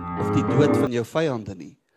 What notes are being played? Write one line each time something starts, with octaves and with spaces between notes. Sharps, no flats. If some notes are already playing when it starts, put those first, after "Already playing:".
Already playing: F2
G#2
A#2
G#2
A#2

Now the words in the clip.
of die dood van jou vyande nie,